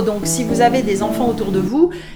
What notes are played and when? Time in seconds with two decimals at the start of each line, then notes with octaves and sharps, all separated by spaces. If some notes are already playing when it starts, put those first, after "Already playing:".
0.22 E3
0.49 G3 C#4 G4 D5
0.75 A#2
1.01 A3 E4 A4 D5
1.26 D2
1.53 D3 F3